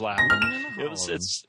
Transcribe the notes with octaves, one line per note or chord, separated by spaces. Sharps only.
A#6
F6
E7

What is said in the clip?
laughing. It was, it's,